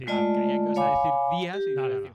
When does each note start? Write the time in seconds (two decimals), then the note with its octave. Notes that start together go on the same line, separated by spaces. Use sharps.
0.07 G#3 A3 F4 D5 D#5 A5
0.76 C#5 F5 G#5 B5 D6
1.53 G4